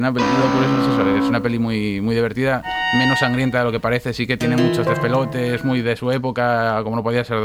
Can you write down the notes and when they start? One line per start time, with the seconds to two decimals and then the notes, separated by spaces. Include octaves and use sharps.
0.20 C#4 B4
2.65 F#5 A#5
4.41 D#3
4.58 E3 F4
4.87 D3 C5
5.47 F#6